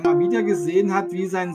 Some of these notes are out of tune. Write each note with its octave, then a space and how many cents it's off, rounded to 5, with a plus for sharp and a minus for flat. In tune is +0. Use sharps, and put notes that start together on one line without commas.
F4 +0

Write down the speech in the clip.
mal wieder gesehen hat, wie sein